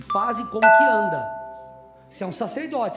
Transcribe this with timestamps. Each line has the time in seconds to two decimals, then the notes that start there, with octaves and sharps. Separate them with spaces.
0.10 D6
0.62 E5 A5 F#6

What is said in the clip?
faz e como que anda. Você é um sacerdote,